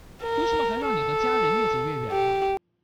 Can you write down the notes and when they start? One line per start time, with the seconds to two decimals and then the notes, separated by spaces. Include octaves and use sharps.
0.23 A#4
0.86 A4
2.12 G4